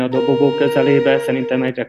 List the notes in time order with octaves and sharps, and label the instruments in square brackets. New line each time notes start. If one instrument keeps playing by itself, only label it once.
[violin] A#4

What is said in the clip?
a dobogó közelébe, szerintem egyre